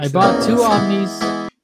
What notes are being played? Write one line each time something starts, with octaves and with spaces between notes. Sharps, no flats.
E2 C#3 E3 A#3 D#4
E3 G#3 B3 E4
E3 G#3 B3 E4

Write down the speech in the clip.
I it in bought two post. Omnis.